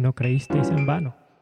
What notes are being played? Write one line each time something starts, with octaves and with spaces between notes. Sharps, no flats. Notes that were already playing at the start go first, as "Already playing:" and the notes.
E7
D3 E3 G3 C#4 F4 F#4
G#4 D7